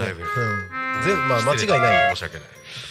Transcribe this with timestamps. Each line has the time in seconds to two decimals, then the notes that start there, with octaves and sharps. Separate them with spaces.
0.22 G#4
0.72 C4
1.70 E5 F5 D6
1.90 C#5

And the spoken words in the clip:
だいぶ。うん。全まあ間違いないよ。申し訳ない。